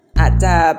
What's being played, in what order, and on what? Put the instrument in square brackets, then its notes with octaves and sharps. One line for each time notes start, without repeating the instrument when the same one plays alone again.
[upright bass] A#1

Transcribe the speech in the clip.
อาจจะ